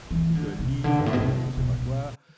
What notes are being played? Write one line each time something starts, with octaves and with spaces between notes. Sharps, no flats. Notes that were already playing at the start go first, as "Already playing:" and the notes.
E3
D3
C3
D3
G2
A2
B2
C3
B2
B2